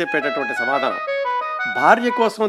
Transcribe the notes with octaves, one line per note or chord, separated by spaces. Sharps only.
G#5
E5
G#5
F#5
E5
D#5
C#5
B4
D#5
F#5
F#5
B4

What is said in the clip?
చెప్పేటటువంటి సమాధానం. భార్య కోసం